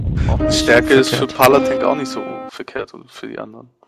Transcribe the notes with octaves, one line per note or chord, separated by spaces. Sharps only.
D#4
C4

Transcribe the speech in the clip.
Stärke ist für Palatank auch nicht so verkehrt und für die anderen.